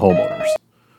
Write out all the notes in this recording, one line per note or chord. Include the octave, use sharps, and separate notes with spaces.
D#5
E5
E5
D#5